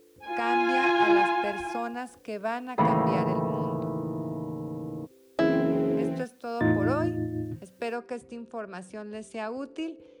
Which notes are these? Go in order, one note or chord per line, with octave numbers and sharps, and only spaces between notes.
F4 G#5
D#2 A2 C#3 E3
F#1 E3 C4 E4 G#4
E2 A2 D#4 F4 A6